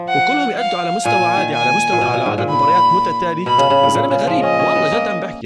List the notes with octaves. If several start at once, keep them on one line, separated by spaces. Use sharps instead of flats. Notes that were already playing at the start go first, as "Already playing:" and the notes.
Already playing: F3
F#5
F5
A#2 G#5
D#3
G#5
A#2
B2
A#2
G#2
A#2
B5
B2 B5
C#3
C#3
A#2
A#2
C#3
F3
C#4 D#5
C#4
B3
A#3